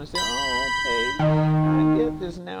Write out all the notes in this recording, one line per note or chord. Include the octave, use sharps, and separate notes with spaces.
B5 G6
D#3